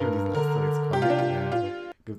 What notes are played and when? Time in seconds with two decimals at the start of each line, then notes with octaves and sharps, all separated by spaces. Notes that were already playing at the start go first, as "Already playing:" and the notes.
Already playing: G2 A#4
0.35 D3 A#4
0.93 C3 G4
1.02 F4
1.10 D4
1.18 F4
1.52 A#2 F4
1.62 G2